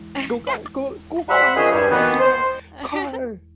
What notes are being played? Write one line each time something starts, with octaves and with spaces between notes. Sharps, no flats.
G3 C5 E5 F#5 B5
D#3 F3 C#4 G#4 C5 D#5
G2 G3 G#5
B2 D#3 E3 B3
C5